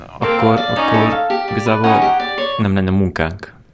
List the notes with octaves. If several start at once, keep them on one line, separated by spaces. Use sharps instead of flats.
A#3 C4 A4
F5
D5
C#4 D#4 A4
A4
F5
G4
D5
B4
C#4 D#4 F#5
G4
D5
C#5